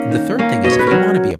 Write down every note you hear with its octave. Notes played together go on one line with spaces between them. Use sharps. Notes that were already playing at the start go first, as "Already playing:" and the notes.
Already playing: A#3 C#4 D#4
D#3
A#3 C#4
B2 D#5
C#5
B4
F#3 C#4 A#4 C#5